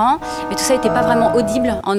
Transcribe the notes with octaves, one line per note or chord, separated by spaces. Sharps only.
B3 D4 D#4
A1 E3 E5
D#2